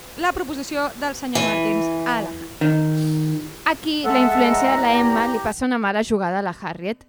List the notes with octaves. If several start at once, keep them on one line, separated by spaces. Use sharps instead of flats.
E3
D#3
G#3 A4 E5 F#5
A4
E2 A#5
G4